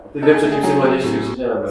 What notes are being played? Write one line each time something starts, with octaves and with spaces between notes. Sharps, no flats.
D#4 A4
G#4
A3
G#4
F#3 G#4
F#3
A2